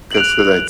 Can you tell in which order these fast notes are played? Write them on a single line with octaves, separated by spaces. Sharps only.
F#7 D7 F7 F#6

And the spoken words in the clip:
как сказать,